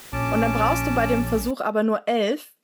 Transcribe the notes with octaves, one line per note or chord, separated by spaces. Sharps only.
A#1 C#4 A5 D6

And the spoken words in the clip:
Und dann brauchst du bei dem Versuch aber nur elf.